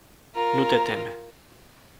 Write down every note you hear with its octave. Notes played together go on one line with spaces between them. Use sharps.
F4 A#4 A#5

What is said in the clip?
nu te teme.